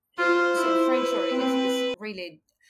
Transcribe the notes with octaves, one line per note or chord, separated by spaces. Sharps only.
F4 C5
E4
E4 B4
C4